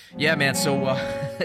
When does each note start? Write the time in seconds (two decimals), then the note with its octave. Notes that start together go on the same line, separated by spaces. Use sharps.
0.12 G2 A#2 F3 G3 B3
0.55 C#4